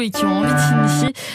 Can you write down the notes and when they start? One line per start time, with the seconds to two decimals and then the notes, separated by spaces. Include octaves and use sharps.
0.14 D4
0.43 D3
0.72 D4